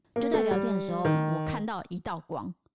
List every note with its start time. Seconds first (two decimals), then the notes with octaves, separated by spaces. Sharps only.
0.16 A#3
0.34 A3
0.51 G3
1.05 D#3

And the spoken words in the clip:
就在聊天的时候呢，我看到一道光